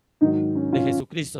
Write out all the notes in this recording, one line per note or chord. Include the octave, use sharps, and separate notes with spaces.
G#2 D#3 F#3 D#4
C#4
C#4 F4